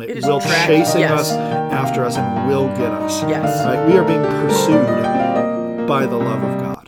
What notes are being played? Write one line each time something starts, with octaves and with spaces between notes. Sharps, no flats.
G3 F5
D#3
D4
G5
F5
D#3 D#5
D#3 D5
A#3 F5
D#3 G5
C3
F5
A#3
G2 G5
G2
D4
D#4
D#4
D#3
D3 F5
F5
D3
A4
A3 A#4
D4 A4
G4
D3
A4
G3 A#4
C5
A#2 D5
D#5
A#2
G5
C4
F5
A#3 D#5
F3
A#3
G3
C3
G3